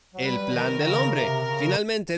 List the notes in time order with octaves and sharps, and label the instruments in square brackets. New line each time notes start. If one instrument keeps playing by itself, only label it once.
[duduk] F#3
[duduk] G3 [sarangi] B4
[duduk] D#3 [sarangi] A#4
[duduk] C#3 [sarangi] A#4
[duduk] C3 [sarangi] A#4
[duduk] C#3